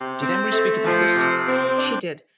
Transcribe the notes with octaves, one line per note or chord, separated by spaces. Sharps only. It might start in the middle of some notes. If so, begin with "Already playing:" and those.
Already playing: C3
C4
A3
F3
C3
C4
D4